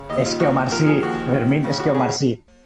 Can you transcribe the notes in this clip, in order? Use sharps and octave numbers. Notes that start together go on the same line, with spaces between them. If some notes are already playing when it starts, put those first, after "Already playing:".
Already playing: C#3
D#2 D#5
F4
D#2 F#4
F3 A#4
G#4
D#2 F#4
D#2
C#3
F#4
C#3 G#4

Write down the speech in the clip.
Es que Omar sí, Fermín, es que Omar sí.